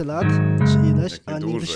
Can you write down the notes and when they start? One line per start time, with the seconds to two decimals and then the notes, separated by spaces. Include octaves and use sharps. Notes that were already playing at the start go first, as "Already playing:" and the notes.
0.21 G#2 D#3 F#3
0.61 F#2 C#3 G#3